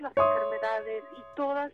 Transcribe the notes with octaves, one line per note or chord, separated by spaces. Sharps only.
C#5 E5 C6 D#6